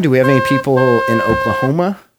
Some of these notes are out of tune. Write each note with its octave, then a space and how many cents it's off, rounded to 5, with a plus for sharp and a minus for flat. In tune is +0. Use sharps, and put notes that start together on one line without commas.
C5 +30
C5 +30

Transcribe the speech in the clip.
Do we have any people in Oklahoma